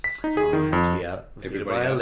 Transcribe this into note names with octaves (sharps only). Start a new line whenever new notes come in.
B6
D#4
G#4
D#3
F2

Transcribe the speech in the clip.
oh, I have to be out of by else.